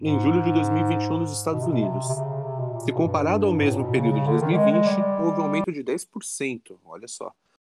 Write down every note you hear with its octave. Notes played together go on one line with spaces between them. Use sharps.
G#2
B2
C3
B2
C3
C3
C#3
C3
B2
A#2
B2
G2
G#2
A2
A#2
B2
C#3
C#3
D3
D#3
G3
G#3
G#3
G3